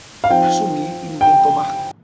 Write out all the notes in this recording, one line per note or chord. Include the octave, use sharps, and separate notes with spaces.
F5
F3 C4 D#4 G5
G5